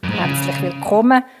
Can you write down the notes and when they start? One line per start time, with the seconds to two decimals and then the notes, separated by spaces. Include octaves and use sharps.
0.04 F2
0.09 G#2
0.14 G#3
0.19 F3
0.24 C#3